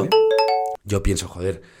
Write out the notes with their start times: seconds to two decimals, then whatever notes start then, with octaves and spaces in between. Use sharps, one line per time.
0.12 A4 A5
0.31 C#5
0.39 A5
0.48 F#5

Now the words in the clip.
Vale. Yo pienso, joder,